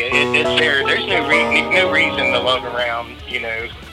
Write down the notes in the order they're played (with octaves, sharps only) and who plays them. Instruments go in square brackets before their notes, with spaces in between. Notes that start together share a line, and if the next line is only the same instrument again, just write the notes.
[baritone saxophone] B2 [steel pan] C#6
[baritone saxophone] B2 [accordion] D4 [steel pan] E5
[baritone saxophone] B2 [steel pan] A4 E6 [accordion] G#5
[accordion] C3 D#4 G#4 [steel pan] A#4 F5
[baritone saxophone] A#3 [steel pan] D5 B5
[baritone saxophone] G2 [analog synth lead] C#5